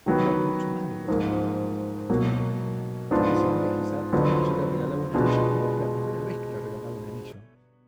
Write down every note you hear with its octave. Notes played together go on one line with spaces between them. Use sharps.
D#3 F#3 B3
G#2 F3 A#3
B2 F#3 A#3
G#2 F3 B3 D4 F4
F2 D3 F#3 B3 F4
B2 G#3 B3 D4 F4